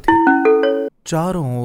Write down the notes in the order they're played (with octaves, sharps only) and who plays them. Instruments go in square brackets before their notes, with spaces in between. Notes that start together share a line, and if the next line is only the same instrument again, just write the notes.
[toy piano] E4
C#4
A4
C#5